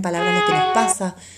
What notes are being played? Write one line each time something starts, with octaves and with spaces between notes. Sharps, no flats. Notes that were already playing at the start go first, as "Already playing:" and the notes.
G#4
F#4